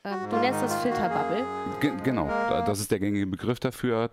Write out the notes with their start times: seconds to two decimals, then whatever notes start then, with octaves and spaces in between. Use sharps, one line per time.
0.11 F#4
0.20 G#2
0.31 F4
0.50 D#3 D#4
0.70 F4
0.80 A#3
0.90 F#4
1.09 F#2 G#4
1.39 F#2
1.69 F3
1.99 G#3
2.28 A#3 A#4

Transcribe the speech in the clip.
Ähm, du nennst das Filterbubble. Ge genau, das ist der gängige Begriff dafür.